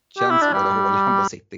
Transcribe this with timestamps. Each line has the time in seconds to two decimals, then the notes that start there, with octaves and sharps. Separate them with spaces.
0.18 G4
0.30 E4
0.41 D4
0.53 G3